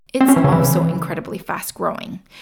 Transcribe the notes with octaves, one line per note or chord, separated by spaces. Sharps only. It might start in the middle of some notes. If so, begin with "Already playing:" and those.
C4
C#4
E3
C#3
E3